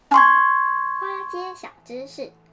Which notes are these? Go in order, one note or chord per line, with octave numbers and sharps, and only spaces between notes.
C6 C#6 G#6